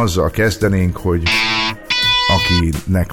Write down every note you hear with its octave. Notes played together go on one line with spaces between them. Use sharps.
A2
B4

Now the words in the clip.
azzal kezdenénk, hogy akinek